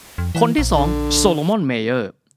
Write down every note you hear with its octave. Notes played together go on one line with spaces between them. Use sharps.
F2
E3
A#1
D3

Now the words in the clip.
คนที่2โซโลมอนเมเยอร์